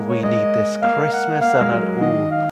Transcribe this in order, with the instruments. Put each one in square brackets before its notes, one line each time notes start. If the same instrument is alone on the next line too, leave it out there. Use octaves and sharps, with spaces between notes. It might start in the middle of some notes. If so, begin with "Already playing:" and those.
Already playing: [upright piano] G#3 A#3
[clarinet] C#5
[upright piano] G#3 [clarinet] D#5
[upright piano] A#3 [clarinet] F5
[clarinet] F#5
[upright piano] A#3 [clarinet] F5
[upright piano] G#3
F#3
[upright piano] D#3 [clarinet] D#5
[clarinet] F5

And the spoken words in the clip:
we need this Christmas and at all